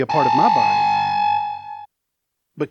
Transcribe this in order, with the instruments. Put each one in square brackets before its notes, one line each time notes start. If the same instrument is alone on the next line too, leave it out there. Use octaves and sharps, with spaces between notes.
[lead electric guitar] G#5 A5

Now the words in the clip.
a part of my body. But